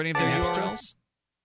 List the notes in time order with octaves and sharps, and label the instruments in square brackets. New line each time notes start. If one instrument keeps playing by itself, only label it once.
[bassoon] C#2 [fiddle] F#5 [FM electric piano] A5 [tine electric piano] D6 B6